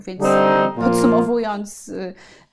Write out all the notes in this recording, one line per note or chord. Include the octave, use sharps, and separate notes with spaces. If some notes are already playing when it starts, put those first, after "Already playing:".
D3 G3 C4 D#4
A#2 F3 A#3 F4